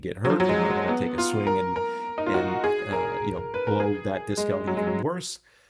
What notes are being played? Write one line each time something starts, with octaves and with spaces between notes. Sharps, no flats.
F#3
F3
F#3
G#3
B3
F4
A#4
A#4
D#4
F4
F#4
G#4
A#4
B4
A#4
G#4
G#3
F#3
G#3
F#3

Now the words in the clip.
get hurt? Am I going to take a swing and, and, uh, you know, blow that disc out even worse?